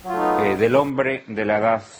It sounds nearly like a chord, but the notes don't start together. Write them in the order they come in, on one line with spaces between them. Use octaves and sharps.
F#3 F4 A3 D#4 B3